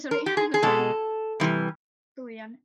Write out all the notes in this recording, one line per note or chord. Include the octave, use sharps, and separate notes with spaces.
A#4
G4
G#4
G#4
B2 G#3 A4
C3 E3 G3